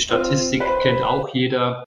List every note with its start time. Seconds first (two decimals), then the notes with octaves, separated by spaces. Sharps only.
0.09 C4 F4
0.60 B4 C5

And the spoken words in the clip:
Statistik kennt auch jeder.